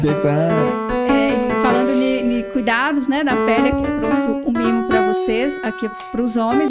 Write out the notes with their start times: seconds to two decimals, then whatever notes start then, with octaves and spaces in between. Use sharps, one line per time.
0.08 G3
0.49 A3
0.57 B3
0.66 A3
0.89 B3
1.09 C#4
1.29 B3
1.49 A3
1.69 G3
3.30 A3
3.57 C#4
3.84 D4
4.04 D4
4.11 C#4
4.55 E4
4.64 F#4
4.91 F#4
6.51 G4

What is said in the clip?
Que que tá... É, e falando de, de cuidados, né, da pele, aqui eu trouxe o mimo para vocês, aqui para os homens.